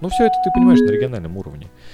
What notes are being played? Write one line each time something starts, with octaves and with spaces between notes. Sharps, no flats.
F#5
B3
G#4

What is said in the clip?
Но все это ты понимаешь на региональном уровне.